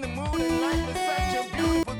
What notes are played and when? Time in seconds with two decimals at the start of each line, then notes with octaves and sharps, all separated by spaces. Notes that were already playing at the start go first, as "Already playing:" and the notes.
0.33 E4
0.95 F#4
1.58 E4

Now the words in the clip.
the mood, and life is such a beautiful